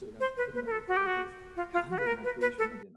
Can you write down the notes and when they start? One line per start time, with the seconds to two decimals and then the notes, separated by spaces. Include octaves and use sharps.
0.20 C5
0.37 B4
0.55 B4
0.66 A#4
0.71 A4
0.88 F#4
0.97 G4
1.06 F#4
1.56 F4
1.73 F4
1.90 F#4
1.98 B4
2.07 A#4
2.24 B4
2.41 B4
2.58 A4